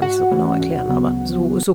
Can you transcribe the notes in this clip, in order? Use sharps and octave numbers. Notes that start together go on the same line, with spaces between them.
G#2 F#4 F#5
E3 A3 C#4
D2
C#3 F#3 B3